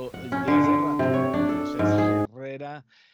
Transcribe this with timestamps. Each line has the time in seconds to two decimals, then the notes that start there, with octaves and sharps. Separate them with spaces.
0.14 F#5
0.32 C#4
0.48 D3
0.64 D3
0.99 C3
1.14 C#5
1.34 D4
1.49 A4
1.79 G#2
1.98 G#4